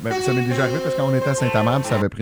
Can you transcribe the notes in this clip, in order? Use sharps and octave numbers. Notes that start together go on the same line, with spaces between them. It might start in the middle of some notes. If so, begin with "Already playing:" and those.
F#4
C4
C5
A3
G#2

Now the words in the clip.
mais ça m'est déjà arrivé parce que quand on était à Saint-Amand, ça avait pris